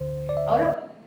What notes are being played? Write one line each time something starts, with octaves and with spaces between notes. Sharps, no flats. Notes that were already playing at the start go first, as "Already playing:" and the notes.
Already playing: D2 D3 C5
D5
E5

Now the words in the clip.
Ahora,